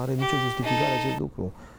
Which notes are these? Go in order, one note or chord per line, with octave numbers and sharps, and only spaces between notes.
G4
D#4 A4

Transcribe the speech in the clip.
are nicio justificare acest lucru.